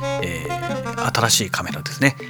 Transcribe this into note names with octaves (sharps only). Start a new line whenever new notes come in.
C#4
F4
F4
C#4
C4
A#3
A#3